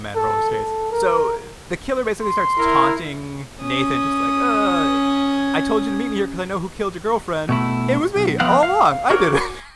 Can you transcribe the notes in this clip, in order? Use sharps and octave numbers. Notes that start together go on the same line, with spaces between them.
A4
A4
A#4
C6
E4 A#4
C#4 D#6
B2 A3 E4
B1
F3 B3 C4 F5 F#5
F5
F#4 A#4 C#5 D5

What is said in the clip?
man in roller skates. So the killer basically starts taunting Nathan, just like, uh, I told you to meet me here because I know who killed your girlfriend. It was me all along. I did it.